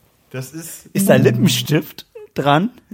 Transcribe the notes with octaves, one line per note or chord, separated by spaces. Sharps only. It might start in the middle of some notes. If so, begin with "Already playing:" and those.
G3
A3
B2